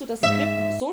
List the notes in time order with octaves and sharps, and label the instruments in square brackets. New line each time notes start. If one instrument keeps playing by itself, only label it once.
[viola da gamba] G#2 [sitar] E5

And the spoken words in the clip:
du das Skript so